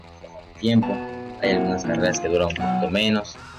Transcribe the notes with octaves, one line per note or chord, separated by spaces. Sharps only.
B2 B3 A5
C3 F#3 A#3 E4 F#4
D2 A#2 D3 E3
F4
B2 F#3 D5 F#5